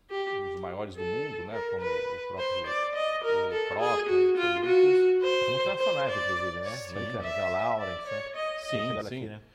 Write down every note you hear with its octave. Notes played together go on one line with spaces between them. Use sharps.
G4
A4
A#4
B4
C5
D5
D#5
A#4
A4
G#4
F#4
F4
F#4
C5
C5
D5
C#5
D5
E5
D5
C#5
D#5
D#5